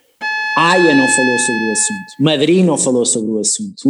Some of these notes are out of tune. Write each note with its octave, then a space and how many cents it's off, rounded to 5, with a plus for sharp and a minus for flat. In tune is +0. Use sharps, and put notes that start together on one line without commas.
A5 -40